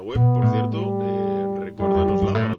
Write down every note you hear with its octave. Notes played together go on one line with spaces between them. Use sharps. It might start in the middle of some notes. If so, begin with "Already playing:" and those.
B2 B3
A2
G3
F#2 G3
E2
F#2
G2
A2